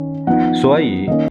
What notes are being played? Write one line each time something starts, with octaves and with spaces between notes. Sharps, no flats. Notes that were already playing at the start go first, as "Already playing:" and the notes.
Already playing: D#3 C#4
F3 B3 D#4 F#5
D#3 A#3 C#4 D#5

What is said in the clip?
所以。